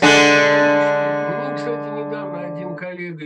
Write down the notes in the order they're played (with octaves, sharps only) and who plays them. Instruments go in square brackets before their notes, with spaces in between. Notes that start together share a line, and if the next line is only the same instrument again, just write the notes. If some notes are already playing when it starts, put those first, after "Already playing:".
[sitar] D3 G#3 D4